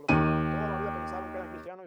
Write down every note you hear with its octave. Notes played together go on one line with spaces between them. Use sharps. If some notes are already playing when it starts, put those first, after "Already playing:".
D#2 D#3 D#7